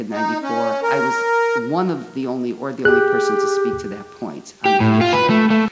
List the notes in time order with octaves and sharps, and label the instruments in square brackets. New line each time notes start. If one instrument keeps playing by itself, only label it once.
[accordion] D#4
C#4
A#4
[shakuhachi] G4 [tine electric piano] G#4 F#6
[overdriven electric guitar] G4
A2
F4
B4
A3
A3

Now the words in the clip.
in 94, I was one of the only or the only person to speak to that point on the conviction record.